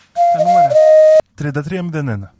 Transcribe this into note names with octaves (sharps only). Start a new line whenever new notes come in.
F5
D#5
F5
D5
D#5